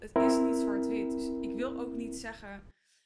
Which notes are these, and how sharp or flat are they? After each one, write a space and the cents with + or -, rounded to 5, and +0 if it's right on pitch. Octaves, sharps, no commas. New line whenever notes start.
C4 +0 E4 +0 A#4 +5